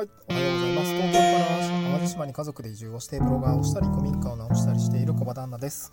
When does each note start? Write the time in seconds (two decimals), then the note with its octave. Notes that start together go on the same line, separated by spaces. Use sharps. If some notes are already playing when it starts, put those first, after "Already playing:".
0.30 F3
1.13 F4 A#4
3.18 E1 C#3 B3
3.46 D2 G#2 D3 C#4
3.81 D#1 D#2 D#3 G3
4.50 A#2 F3 A3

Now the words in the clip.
はい、おはようございます。東京から淡路島に家族で移住をしてブロガーをしたり古民家を直したりしている小場旦那です。